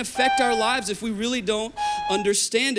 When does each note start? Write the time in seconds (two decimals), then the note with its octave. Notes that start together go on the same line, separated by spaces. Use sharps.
0.17 G5
1.78 G#5